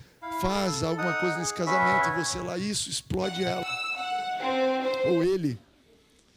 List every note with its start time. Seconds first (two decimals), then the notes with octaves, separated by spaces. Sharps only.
0.22 E4 F5
0.49 A4
0.98 D#4 F#5 D#6
1.34 G#4
1.66 C#4 F#4 B4 E5
2.00 C#5
3.23 F#5
3.64 E6
3.97 F#5
4.41 C4
4.83 C5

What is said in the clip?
faz alguma coisa nesse casamento. E você lá, isso, explode ela. Ou ele.